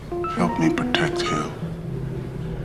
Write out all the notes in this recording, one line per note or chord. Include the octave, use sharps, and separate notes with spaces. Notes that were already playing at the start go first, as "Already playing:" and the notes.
F4
E6
A#3
A#5
F4
B3
F4
F4
D#6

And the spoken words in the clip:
Help me protect Hill.